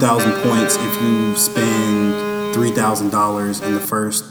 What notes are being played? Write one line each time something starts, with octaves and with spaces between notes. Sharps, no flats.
G3
G#3
G3
G#3
G3
G#3
G3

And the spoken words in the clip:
thousand points if you spend three thousand dollars in the first